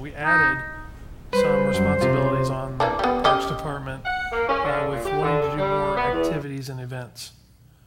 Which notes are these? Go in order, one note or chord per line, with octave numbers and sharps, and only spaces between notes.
D#4
G3 B4 C5
F#2
C3 F4
C#5
E3 A#3 D4
G3 B3
C#4 G4 D#5
F#5
A#3
C#4
D3
A#2
G4
D3
A4
G3
B3
E2